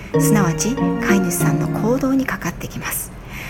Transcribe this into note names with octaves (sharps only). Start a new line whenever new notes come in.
D#3 C#4 A#4
F3 A#3 C#4 A#4
F4
D#3 G#3 C#4 F4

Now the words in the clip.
すなわち飼い主さんの行動にかかってきます。